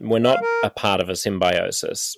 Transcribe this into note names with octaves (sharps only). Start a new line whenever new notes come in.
E5
F5
A#4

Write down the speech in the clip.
We're not a part of a symbiosis.